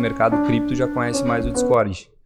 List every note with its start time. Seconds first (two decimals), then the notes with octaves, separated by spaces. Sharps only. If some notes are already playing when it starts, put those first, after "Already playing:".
Already playing: C#4
0.32 D4
1.14 C#4
1.54 B3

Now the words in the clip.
mercado cripto já conhece mais o Discord.